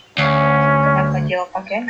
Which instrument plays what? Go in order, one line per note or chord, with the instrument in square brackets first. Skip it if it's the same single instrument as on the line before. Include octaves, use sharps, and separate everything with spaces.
[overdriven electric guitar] D2 [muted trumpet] C#4